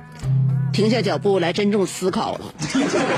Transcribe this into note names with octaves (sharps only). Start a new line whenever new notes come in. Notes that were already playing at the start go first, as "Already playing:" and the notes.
C3 E3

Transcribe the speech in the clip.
停下脚步来真正思考了，